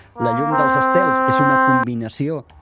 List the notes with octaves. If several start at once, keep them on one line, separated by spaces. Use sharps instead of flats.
A#3
C4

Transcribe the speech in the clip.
La llum dels estels és una combinació